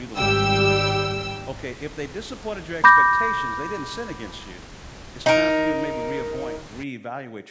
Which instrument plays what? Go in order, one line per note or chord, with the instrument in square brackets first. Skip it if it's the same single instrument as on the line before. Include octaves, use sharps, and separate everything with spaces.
[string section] G#1 G3 G5 E6
[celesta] B5 D6 G6 A#6
[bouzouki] D#4 A#4